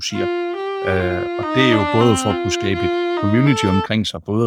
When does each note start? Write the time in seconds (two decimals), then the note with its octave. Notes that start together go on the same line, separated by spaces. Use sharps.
0.12 F4
0.56 G4
0.99 F4
1.43 D#4
1.71 D4
2.01 C4
2.30 F4
2.74 F4
3.17 D#4
3.46 A4